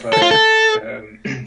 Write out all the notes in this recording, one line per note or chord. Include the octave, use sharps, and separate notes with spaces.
A4
F4
A4